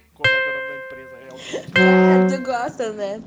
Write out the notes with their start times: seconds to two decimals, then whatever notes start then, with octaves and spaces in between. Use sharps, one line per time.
0.24 C5
1.76 F#3 C5